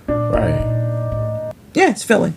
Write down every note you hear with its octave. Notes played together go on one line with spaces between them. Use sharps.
A#2 D4 D5
A#2 D#4 D#5
A#2
A2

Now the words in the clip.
Right. Yeah, it's filling.